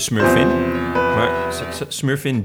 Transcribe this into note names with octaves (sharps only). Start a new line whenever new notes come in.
E2 C3 F3 C5
B4